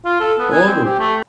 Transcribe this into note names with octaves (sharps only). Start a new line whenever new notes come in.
F4
A4
B3
G#5
C4
G4
A3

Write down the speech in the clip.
Oro